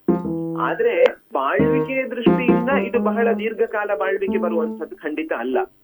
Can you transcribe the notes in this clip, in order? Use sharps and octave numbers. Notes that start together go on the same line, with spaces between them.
F3
E3
D#3
F3
F3
G3
G#3
A3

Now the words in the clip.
ಆದ್ರೆ ಬಾಳ್ವಿಕೆಯ ದೃಷ್ಟಿಯಿಂದ ಇದು ಬಹಳ ದೀರ್ಘಕಾಲ ಬಾಳ್ವಿಕೆ ಬರುವಂತದ್ದು ಖಂಡಿತ ಅಲ್ಲ.